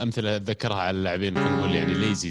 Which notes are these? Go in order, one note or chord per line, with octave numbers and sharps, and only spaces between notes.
C#3 G3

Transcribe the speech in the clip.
أمثلة أتذكرها على اللاعبين خلينا نقول يعني lazy